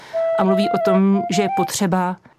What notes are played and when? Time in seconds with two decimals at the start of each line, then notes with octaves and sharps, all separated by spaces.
0.13 E5
0.47 E5
0.64 F5
0.81 E5
1.14 F5
1.32 F5
1.49 G5